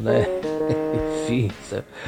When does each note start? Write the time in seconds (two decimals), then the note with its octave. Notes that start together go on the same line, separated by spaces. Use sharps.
0.08 G#3
0.25 F#3
0.43 D#3
0.60 D#3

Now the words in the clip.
Né? enfim, é